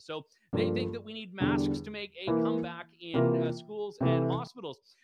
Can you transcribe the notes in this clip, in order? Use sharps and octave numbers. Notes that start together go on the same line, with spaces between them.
G2 F3 A#3 F4 A4
E2 D3 G3 D4
E3 A#3 E4
C3 E3 A#3 F4 A#4
C3 E3 A3